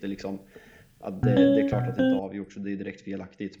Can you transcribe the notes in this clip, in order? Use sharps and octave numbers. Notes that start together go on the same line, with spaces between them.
B2
C#4
B2
C4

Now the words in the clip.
Det liksom, att det, det, är klart att det inte är avgjort så det är direkt felaktigt